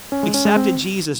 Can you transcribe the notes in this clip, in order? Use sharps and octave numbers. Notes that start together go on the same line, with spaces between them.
C#4
G#3
C#4
G#3
C4